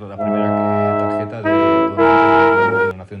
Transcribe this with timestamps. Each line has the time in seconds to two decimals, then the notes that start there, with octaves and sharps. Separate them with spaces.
0.19 G#2 E5
1.45 A1 C#3 E4 B4
1.98 E4 A#4 G#5
2.53 F#2 A#2